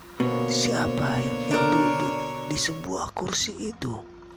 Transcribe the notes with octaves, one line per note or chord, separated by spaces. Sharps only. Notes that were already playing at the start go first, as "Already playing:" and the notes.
B2 D3 A#3 C5 C#5
D4 A#4